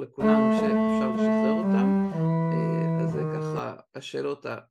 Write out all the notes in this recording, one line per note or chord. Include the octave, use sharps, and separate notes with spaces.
A3
A3
A3
G3
E3
D#3